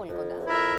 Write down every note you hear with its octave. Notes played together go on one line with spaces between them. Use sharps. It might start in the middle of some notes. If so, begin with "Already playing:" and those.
F2
E2
F2 E4 A#4 E5